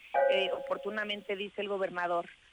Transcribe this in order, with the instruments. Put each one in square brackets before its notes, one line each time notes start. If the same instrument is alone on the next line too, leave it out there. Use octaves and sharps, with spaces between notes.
[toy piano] C5 C#5 F5 G#5